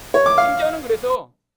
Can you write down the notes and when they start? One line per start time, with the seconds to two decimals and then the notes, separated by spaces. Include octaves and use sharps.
0.14 C#5
0.26 D6
0.38 F5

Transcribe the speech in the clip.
심지어는 그래서